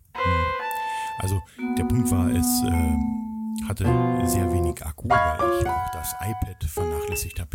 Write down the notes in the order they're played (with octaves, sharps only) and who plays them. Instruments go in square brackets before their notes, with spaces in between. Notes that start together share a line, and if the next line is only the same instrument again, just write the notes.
[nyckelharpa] B4 C5
A5
[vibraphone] A#3 F#4 [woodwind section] B3
[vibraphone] A3
[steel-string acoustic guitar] B2 F3 F4
[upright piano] D#5 F5 B5 C#6 F6 G#6
F4 C#5 D6
F#5 B5
G#4
E7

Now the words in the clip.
Hm. Also der Punkt war, es äh, hatte sehr wenig Akku, weil ich auch das iPad vernachlässigt habe.